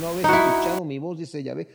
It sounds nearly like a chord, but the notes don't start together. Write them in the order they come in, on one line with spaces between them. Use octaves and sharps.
D#4 F#4 E4